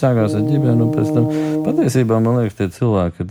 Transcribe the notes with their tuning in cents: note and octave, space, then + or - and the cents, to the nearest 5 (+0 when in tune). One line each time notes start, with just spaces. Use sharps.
D#3 -15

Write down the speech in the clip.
sākās ar ģimeni, un pēc tam patiesībā man liekas, tie cilvēki,